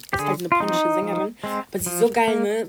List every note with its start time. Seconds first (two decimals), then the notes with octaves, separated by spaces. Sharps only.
0.13 G4
0.19 D3 G#4
0.52 F4
0.60 F3 C4 D#4
1.02 F3
1.44 G#3 C4
1.86 F3
2.28 A#3